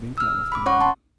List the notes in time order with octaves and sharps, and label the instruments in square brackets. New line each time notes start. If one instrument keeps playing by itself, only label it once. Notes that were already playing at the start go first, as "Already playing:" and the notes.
[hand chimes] E6 F6
B5 D6
C#4 C#5 F#5 C#6
A5 C6